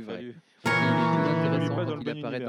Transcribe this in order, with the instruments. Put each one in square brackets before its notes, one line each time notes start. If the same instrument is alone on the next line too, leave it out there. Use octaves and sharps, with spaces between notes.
[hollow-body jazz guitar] A#2 [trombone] E3 [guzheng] A#4 C#5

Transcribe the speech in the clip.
fallu- En fait, il, il- est plus intéressant quand il bon apparaît univers.